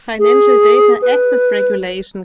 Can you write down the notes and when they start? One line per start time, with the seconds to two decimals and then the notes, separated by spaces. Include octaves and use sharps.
0.19 G#4
1.02 B4